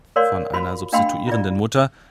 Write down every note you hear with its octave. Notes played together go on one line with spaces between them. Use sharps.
A#4 C#5 D5 F5 C6
F4 F#4 B5 C6
D4 D#5 F5 G5 B5 C6
E4 F4 D5